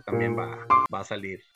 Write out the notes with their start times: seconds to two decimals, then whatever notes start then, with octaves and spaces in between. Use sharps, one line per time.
0.12 A#2
0.70 C6 D6